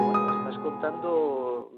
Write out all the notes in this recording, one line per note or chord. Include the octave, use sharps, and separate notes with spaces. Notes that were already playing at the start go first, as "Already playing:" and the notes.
Already playing: B2 G#3 B3 G#5
D#6
D#6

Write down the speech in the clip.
bueno estás contando